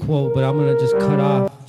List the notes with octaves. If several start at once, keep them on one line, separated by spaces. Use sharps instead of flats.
A#4
G3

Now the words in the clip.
quote, but I'm going to just cut off.